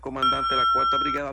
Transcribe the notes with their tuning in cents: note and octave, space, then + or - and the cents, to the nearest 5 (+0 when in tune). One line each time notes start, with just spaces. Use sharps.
E6 +40